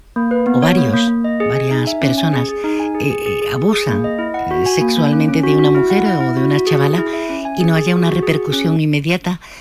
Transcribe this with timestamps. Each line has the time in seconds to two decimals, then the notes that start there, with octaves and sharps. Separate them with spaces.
0.16 A#3
0.31 B4
0.46 B3
0.62 C#5
0.77 A#3
0.94 A#3
1.08 A#3
1.24 D#5
1.40 G#4
1.55 G#5
1.71 D#4
1.87 E5
2.01 C#4
2.18 G#5
2.33 G#4
2.49 G#4
2.64 D#4
2.80 G#5
2.94 G#4
3.11 G#4
3.26 G#4
3.42 G#4
3.57 G#4
3.73 G#4
3.88 A#3
4.04 D#5
4.19 E4
4.34 F#5
4.51 F#4
4.66 G#5
4.81 A#3
4.97 A#3
5.13 C#4
5.28 C#4
5.44 F#4
5.59 F#4
5.75 E4
5.90 F#5
6.06 E4
6.21 E4
6.37 F#4
6.52 F#4
6.67 G#4
6.83 G#4
6.98 E4
7.13 E5
7.29 C#4
7.45 G#5
7.60 G#4
7.76 G#4
7.91 F#4
8.07 F#4
8.23 G#4
8.38 G#4
8.53 C#4